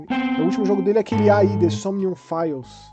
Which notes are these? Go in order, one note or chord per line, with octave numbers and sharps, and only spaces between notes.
B3 C4 C5 G5
G#2 A4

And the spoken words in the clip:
É, O último jogo dele é aquele AI, The Somnium Files,